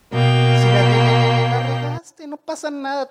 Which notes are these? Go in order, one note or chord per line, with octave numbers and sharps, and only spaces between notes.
B2 A#3 G5